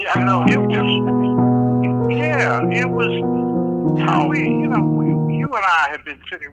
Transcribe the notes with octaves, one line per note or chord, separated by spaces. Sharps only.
B2
G#3
B3
B3
B2
B3
A#4
A#4
F3
A#4
B3
F3
D#3
D#3
A#3
D#3
D#3